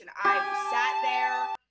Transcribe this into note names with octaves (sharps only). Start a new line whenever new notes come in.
G4 G#5
A5